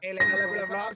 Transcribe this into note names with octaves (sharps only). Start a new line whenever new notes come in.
A#6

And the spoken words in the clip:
Él está en la cuerda floja.